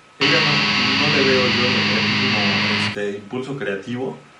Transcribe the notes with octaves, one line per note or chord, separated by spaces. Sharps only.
G#2 F#3